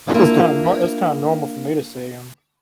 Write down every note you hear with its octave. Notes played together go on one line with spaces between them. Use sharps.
A#3 D4 E4 F4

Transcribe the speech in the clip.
It's kind of it's kind of normal for me to see him